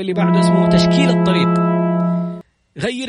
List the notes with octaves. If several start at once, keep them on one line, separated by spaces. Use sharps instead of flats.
F3 G#3 E4